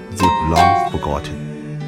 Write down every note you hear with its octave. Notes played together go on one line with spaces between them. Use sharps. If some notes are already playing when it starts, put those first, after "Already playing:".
C5 A#5
F4 F#4 G5 C#6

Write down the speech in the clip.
they've long forgotten。”